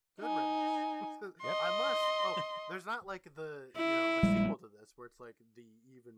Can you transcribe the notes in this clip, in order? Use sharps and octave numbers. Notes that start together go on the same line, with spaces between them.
D#4 G#5
D#5 C6
E4
A#1 G3 G#3